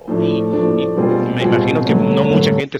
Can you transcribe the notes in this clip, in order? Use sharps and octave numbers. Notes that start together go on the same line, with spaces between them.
A2 F3 A3 D4
A2 F3 A3 D4
B2 G3 C4 F4 G#4
B2 G3 C4 F4 G#4
G2 D3 F#3 A3 C#4
G2 D3 F#3 A3 C#4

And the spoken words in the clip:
Y me imagino que no mucha gente